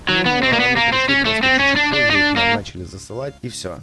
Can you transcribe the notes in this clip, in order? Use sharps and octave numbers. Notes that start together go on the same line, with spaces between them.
F#3
B3
C4
A#3
B3
A#3
C4
C#4
A3
C4
C#4
D4
D4
D#4
D4
A#3